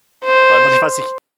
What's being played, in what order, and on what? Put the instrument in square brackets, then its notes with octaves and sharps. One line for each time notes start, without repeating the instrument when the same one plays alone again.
[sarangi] C5